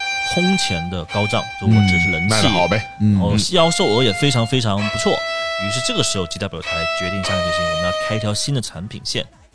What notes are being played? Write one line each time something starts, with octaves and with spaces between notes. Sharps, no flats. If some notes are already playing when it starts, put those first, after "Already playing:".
Already playing: G5
G5
F#5
G5
F5
E5
E5
D#5